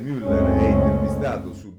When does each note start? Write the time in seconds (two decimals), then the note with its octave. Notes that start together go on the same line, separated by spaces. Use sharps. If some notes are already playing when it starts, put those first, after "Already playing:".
0.24 F#1 C#2 G#3 A3 C4 C#4